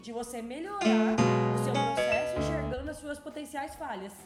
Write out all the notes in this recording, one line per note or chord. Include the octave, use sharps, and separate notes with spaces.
A3 F4
B2 F#3 G#3 F4
C#4
B2 G#6
E7
D2